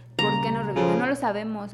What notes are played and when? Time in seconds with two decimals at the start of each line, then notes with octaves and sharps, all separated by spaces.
0.19 C#3 G3 A#3 A#5
0.76 C#3 F3 F4 A4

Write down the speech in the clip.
¿Por qué no revive? No lo sabemos.